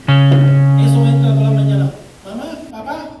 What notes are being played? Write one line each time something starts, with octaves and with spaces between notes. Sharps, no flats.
C#3 C#4